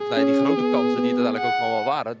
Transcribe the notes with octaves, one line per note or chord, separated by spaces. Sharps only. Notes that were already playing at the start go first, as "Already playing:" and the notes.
Already playing: G#4
C#4
B3
B3
F#5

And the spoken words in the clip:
of nou ja, die grote kansen die het uiteindelijk ook gewoon wel waren,